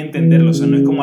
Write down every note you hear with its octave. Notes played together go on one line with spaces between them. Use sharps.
E3
C#3